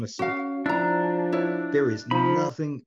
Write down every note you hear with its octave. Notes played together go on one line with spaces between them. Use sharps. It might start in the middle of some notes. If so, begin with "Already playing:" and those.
C#4 F#4 F5
F3 D4 E4 A#5
E4 C#5
F3 D#4 B5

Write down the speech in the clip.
the sun. There is nothing